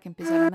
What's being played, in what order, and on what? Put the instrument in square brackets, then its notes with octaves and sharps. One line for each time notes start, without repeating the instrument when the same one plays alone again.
[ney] E4